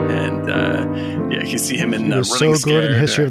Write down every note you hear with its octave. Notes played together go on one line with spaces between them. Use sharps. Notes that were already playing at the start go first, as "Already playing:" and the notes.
Already playing: G2 D#3 G3 B3 D#4
G2 D#3 G3 B3 D#4
D3 F3 A3 C4
D3 F3 A3 C4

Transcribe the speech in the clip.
And uh, yeah, you see him in He uh, was so Running good in History uh, of